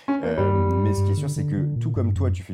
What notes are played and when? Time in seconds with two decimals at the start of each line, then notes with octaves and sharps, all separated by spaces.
0.08 C#4
0.23 A#3
0.38 G2 G3
0.58 F#2
0.77 G2
0.97 G2
1.17 D3
1.36 D3
1.57 D3
1.76 A#2
1.96 G2
2.16 F#2